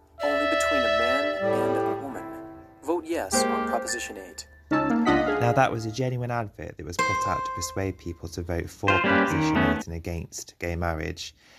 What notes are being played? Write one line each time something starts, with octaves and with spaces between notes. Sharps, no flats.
D5 E5
A2 G3
G#3 A#3 G4 C5
C#2 C#4 D#4 A5 E6
A#3
C#2 D4 F4 D#5 F#5 B6
G#4 F5
C5
F4 C5
G3 A#3 C#4 G4 B4
D#3
A3 B3 C#4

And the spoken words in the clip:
only between a man and a woman. Vote yes on Proposition 8. Now, that was a genuine advert that was put out to persuade people to vote for Proposition 8 and against gay marriage.